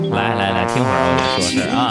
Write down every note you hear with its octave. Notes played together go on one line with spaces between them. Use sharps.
A#2
A#2
C3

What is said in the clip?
来来来，听会儿我再说事啊。